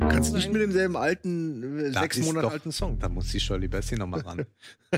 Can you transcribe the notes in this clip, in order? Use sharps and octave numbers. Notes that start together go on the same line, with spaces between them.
D#2
E1